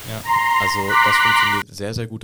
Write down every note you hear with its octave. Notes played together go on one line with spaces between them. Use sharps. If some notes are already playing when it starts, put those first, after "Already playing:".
A#5 C6
A#5 C6 D6 F#6 B6